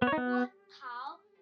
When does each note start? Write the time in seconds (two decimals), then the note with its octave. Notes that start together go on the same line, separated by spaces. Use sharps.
0.02 B3
0.07 C#5
0.12 D#4
0.18 B3